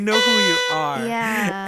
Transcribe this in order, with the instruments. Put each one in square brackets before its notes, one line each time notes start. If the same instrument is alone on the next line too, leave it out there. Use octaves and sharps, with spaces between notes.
[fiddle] B4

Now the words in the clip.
know who you are Yeah.